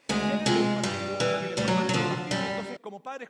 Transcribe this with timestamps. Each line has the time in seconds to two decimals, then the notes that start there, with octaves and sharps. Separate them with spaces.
0.09 D2 G#3
0.46 C3 F3 G#3
0.83 G2 G3
1.20 E3
1.57 D2 G3
1.68 F#3
1.89 F#3
1.94 D3 F3
2.31 F#2 G3